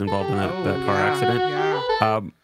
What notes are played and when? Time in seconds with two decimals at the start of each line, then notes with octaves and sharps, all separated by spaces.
0.07 A4
0.21 G4
0.34 F#4
1.57 G4
1.73 B4
1.89 A4